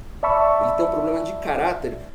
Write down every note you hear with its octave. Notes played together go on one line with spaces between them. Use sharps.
D5 E5 A5 B5 C#6 E6